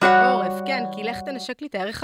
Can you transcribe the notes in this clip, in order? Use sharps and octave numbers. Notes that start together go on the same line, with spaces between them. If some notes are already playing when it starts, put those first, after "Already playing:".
G3 F#4 C#5 F#5